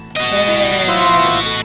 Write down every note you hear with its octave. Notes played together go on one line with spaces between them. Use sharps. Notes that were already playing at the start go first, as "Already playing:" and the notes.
F#4 D#5
E4 F4 C5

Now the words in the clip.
é